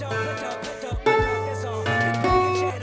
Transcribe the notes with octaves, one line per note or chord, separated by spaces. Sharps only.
A3
A4
A#2
F#4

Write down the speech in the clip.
dog, pet dog, pet dog, my dog, that's all. Big back and chat,